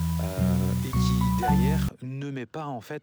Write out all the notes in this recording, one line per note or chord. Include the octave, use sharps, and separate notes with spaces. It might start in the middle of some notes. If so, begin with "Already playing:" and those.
Already playing: E2 E3 B5
E2 B2 F#3
C#2 B2 F#3 C#6
B5
F#5
C#2 C#3 F#3 A5